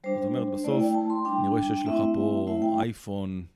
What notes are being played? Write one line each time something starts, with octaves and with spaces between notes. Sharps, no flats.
G3 D4 C5
A3 E4 D5
G5
A5
C6
G3 D4 G5
A3 C4 E4 E5
A3 E4 E5
G5